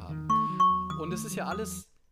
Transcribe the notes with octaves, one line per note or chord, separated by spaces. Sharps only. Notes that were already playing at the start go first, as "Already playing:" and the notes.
Already playing: E2
D#3
A3 C#6
F#3
C#6
E2
D#3 D#6
A3
F#3
E2 D#6